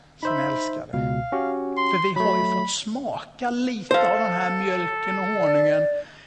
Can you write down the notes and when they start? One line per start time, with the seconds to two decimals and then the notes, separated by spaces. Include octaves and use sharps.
0.23 D#4 C5 E5 B5
0.93 C#2 B2 F5
1.32 C#4 F#4 G4
1.77 C6
2.16 F#3 A3 B5
3.91 A4 C5 F5
5.38 D5